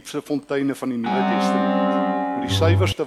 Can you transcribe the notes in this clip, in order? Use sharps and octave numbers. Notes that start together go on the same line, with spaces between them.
G3 C4 C#4 F#5 G#5
G2